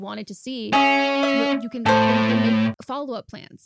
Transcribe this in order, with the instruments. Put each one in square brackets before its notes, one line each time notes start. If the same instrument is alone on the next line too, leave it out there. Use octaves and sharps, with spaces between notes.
[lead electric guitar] C#4 [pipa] G#4 E5
[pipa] E5
[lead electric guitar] A2 [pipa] A4 C5